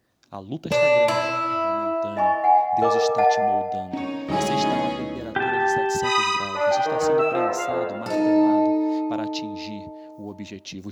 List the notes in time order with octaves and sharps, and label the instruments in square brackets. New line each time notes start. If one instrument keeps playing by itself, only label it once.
[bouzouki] D4
E4
[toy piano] E4 D#5 G#5 B5 C#6
F#5 G#5
A#4 D#5 G5 A#5 D6
D#5 F#5 A5
[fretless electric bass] C#4 [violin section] D#4 [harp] C#5 E7
[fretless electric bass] D2 F#3 G#3 [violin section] C#4 G#4 [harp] D#4 E4
[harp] B3 D#4
[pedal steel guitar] G4 A5
[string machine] B5 D#6
[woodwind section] D4
G5
D#3
D#3
E6
F3
E2
F5
F2
[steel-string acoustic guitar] D#4 A4